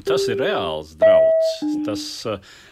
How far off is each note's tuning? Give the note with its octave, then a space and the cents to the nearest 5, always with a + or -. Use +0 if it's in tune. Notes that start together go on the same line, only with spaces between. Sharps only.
G4 +10
E5 -35
D4 +45